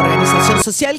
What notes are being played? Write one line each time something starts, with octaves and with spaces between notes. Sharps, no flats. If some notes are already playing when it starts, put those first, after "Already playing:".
Already playing: F#2 C#3 F#3 C#6
D#6